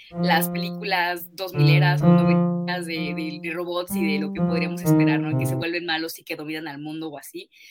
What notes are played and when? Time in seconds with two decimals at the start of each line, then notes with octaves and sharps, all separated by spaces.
0.14 F3
1.55 D3
2.01 F3
2.95 F3
3.90 G3
4.37 F3
4.85 D#3
5.31 C3